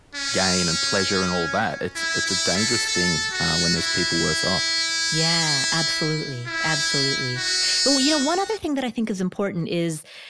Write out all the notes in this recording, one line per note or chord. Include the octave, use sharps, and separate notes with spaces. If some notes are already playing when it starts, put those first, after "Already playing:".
C#4
E4
E4
A4
A4
F#4
E4
E4
F#4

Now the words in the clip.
gain and pleasure and all that, it's it's a dangerous thing uh, when there's people worse off. Yeah, absolutely, absolutely. Well, you know, one other thing that I think is important is